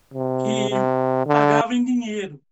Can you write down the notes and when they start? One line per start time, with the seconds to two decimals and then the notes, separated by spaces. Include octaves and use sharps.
0.14 C3
0.70 C3
1.26 D3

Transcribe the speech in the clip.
que pagavam em dinheiro.